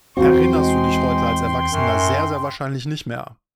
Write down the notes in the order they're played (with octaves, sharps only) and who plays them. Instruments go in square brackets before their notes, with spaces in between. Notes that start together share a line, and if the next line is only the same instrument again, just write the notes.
[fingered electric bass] E2 C4 [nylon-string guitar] D#4 F#4 [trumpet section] G5 C6
[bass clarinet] G#3
F#2